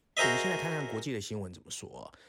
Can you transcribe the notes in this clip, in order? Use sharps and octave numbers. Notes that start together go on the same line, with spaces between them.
F#4 G#4 A#4 C5 D#5 E5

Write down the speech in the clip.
我们先来看看国际的新闻怎么说。